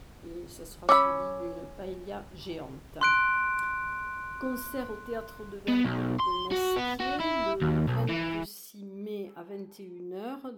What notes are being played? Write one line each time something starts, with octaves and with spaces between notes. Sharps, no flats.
C#4 B5 D6 E6
C6 F#6 D7
B3
B1
C6
F#4
B3
F#4
E4
D#2
B1
E3